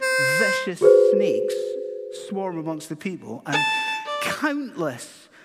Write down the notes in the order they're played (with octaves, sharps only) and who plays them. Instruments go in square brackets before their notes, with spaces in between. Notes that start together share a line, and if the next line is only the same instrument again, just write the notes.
[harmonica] C5
[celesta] F#4 G#4 B4 C5
[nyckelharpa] A5
D5